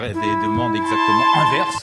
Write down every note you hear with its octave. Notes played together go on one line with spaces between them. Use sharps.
E4
A5 C6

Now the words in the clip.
des demandes exactement inverses.